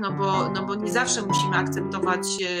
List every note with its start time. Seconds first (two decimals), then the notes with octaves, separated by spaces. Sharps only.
0.09 D3
0.33 B1 C6
0.57 B1
0.82 F3
1.07 B1
1.29 D3 B5
1.54 F#2
1.78 G3
2.03 G3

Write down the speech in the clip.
No bo, no bo nie zawsze musimy akceptować